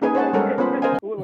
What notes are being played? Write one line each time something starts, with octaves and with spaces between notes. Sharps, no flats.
A#3 C#4 D#4 G#4 B4 G#5
C5 C#5 F#5 A5
G3 G#3 A4 A#4 C#5 F#5
B3 C#4 F4 C5 B5
A#4 C5 D#5 F5 G#5